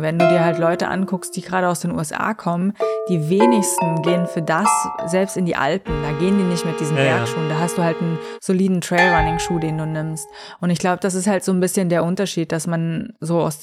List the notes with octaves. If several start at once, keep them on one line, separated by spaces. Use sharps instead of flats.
F4 E5
A4 E5
F4 F#4 C#5 A5
E5 A#5
G#4 C5 D5 E5
F#5 A5 A#5 D6 E6
E5
A#3 G#4
G#4 G5 A5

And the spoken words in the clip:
Wenn du dir halt Leute anguckst, die gerade aus den USA kommen, die wenigsten gehen für das selbst in die Alpen. Da gehen die nicht mit diesen ja, Bergschuhen. Da hast du halt einen soliden Trailrunning-Schuh, den du nimmst. Und ich glaube, das ist halt so ein bisschen der Unterschied, dass man so aus,